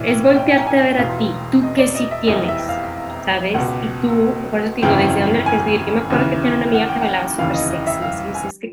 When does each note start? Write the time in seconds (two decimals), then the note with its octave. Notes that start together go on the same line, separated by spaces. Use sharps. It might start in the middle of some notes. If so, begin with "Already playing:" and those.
Already playing: B1 A2 E3
0.35 G5
0.51 G5
0.67 G#5
0.83 G5
0.98 E1 E2 B2 F5
1.63 D#5
1.79 D5
1.95 D#5
2.11 E5
2.27 F1 E2 C3 E3 D#5
2.48 E5
2.69 F5
3.54 C#2 B2 F#5
4.82 G1 F2 C#3 E3 G5
5.46 G#5
6.10 D#2 C#3 E3
6.74 F#5
6.89 G5
7.01 F#5
7.38 F1 D#2 C#3 E3 F5
7.54 D#5
7.71 D#5
7.87 E5
8.02 F5
8.35 G#5